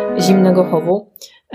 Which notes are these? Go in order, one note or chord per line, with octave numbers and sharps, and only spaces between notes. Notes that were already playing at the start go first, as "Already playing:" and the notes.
Already playing: G#3 B4 D#5
B3
D#3 F#5
F5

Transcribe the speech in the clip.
zimnego chowu,